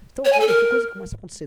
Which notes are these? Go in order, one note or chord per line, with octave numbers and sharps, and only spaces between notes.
C#5
G#5
A4
A#4